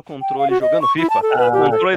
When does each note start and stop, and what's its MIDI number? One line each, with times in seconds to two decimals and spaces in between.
0.21 0.36 79
0.38 0.49 77
0.50 0.58 66
0.62 0.79 75
0.82 0.93 85
0.98 1.09 64
1.10 1.20 81
1.22 1.35 69
1.38 1.49 71
1.53 1.69 67
1.71 1.83 69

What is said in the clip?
o controle jogando FIFA? Ah, o controle